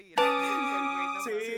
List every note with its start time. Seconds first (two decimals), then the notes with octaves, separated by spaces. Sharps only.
0.18 C#4 B4 A5 D6 D#6